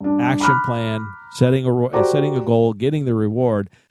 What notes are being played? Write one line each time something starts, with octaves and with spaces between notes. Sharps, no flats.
G2 D4
A#5 B5 D6 F6 F#6
F#4 G4 A4 C5 D5 A#5